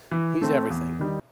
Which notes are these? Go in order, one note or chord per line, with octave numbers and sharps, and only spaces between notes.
E3
A3 C4
E2
D#3 G3 D#4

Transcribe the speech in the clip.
He's everything.